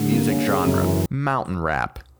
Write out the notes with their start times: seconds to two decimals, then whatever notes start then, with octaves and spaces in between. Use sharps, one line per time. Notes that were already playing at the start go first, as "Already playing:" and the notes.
Already playing: D3 G3
0.11 A#3
0.29 C#4
0.47 C#3
0.64 F#2
0.82 E3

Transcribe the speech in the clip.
music genre, mountain rap.